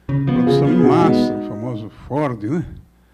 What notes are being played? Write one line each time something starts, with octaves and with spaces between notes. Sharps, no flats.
C#3
F3 B3
C#3 F4 G#4
F3 B3
G#4
B2 D#4 F#4
G#3 B3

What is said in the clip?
Produção em massa, o famoso Ford, né?